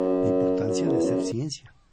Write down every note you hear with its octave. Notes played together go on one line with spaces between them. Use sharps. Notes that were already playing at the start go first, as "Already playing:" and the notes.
Already playing: F#2
F#2
E2
F#2